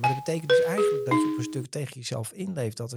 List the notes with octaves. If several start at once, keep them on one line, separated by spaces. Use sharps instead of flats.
G#5
B4
G#4
D#4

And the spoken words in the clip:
Maar dat betekent dus eigenlijk dat je op een stuk tegen jezelf inleeft, dat er